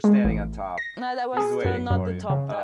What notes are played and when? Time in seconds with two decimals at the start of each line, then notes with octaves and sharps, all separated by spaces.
0.04 G#3
0.24 A1
0.78 A#6
1.37 G#4
1.65 F#2
1.90 F#2
2.30 C#3